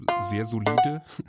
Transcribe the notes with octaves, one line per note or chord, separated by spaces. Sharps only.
F4
D3
F#5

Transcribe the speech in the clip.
sehr solide.